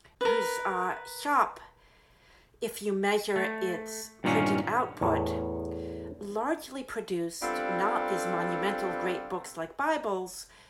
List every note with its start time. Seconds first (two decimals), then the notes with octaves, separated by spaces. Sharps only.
0.21 A#4 B4
3.36 A3
4.24 G2 A#2 D#3 A#3 C#4
5.01 E2 A2 A#4
7.42 G3 B3 C4 D4 F4 A4